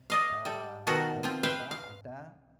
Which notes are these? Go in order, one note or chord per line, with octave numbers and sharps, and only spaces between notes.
D5 D#5 F5
G3 A4
B2 D#3 F3 F#4 A4 A#4
F3 C4 F4
B4 C5 E5 F5 G5
F5